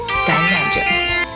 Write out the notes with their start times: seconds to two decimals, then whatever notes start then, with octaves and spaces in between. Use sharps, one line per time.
0.10 G4
0.29 A4
0.38 G4
0.47 F4
0.57 G4
0.86 F4